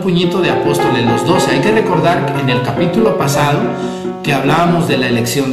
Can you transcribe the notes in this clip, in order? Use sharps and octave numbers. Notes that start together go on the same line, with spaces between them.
F3
F3
G4
F3
G#4
C3
F3 G#4
C3
G#4
F3
A4
C3
A4
C#3 A#4
C#3
A4
C#3
B4
C#3
F#3 C5
F#3
C#5
C#3
D5
C#3
F#3
F#3
F#3
F#3
F#3
F#3
F#3
F#3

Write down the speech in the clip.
puñito de apóstoles, los doce. Hay que recordar en el capítulo pasado que hablábamos de la elección